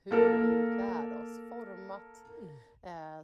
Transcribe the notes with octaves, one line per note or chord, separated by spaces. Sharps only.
A#3 A4 A#4